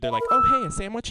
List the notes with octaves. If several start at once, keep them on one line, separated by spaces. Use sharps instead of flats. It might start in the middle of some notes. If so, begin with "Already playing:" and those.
E5
B5
A#4
E6